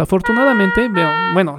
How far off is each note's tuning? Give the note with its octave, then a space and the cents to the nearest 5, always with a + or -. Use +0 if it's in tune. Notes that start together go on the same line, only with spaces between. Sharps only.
A#4 +30
A#4 -35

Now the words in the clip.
afortunadamente, bueno,